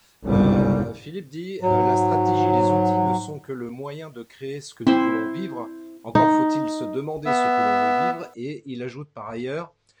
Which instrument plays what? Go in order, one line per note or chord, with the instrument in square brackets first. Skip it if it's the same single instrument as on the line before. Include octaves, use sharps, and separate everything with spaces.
[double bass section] G1 C2 G#2 C#3 G3
[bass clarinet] G#2 [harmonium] F#3
[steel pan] C4 [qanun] E4 C5
[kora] D#4
[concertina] B3 E5